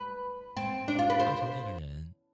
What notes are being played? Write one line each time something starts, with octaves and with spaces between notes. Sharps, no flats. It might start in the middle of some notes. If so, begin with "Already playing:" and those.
Already playing: B4
C4
D4
F4
B4
C5